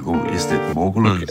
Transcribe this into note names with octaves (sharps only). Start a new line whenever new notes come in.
A#3 A#4
A4
D3 A#4
G4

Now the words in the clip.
Hoe is dit mogelijk mhm.